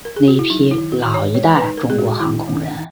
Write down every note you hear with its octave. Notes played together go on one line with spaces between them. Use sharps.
A#4
G#4
F#4
E4
F#3 D#4
E4
D#3
F#4
D#3
C#5
G#3 C#5
B4
D#4
A#4
G#3 G#4
F#4
D#3 E4
D#3